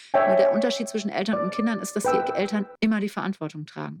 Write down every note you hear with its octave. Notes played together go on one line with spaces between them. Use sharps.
C#5 D5 E5 G5 G#5
D5
B4 G5 E6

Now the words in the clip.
nur der Unterschied zwischen Eltern und Kindern ist, dass die Eltern immer die Verantwortung tragen